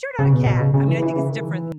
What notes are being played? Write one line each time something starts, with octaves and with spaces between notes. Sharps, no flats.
C#3
B2
B2
C#3
C#3
E3
E3
C#3
D#3
E3